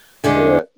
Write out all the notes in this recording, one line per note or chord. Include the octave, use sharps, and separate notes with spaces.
E2 D3 G#3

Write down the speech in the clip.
É,